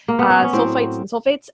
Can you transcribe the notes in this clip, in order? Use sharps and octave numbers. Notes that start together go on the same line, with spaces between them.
A#3
B3
C#4
C#4
A2 F#3 C4